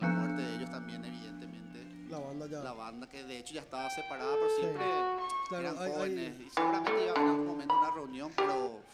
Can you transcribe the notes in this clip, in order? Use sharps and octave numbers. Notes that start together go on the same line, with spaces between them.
F3 B3 D4 F#6 C#7
G5
A4
F#4
C#6
E3
A3
D3
B5
G4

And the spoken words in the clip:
la muerte de ellos también, evidentemente, La banda ya. la banda que de hecho ya estaba separada, pero siempre Claro, eran hay- jóvenes. hay- Y seguramente iba a haber en algún momento una reunión, pero